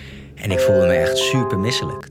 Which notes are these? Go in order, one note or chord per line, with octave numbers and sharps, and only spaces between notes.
C3
G5
C6
G#4